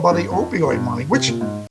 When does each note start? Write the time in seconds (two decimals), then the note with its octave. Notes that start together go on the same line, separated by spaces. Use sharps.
0.11 G2
0.31 F2
0.65 F2
0.72 G2
1.13 C3
1.27 A#2
1.41 G#2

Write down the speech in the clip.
by the opioid money, which